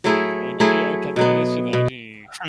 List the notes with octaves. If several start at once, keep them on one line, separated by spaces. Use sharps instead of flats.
F#3 A3 E4 G#4
F#3 A3 E4 G#4
B2 F#3 B3
B2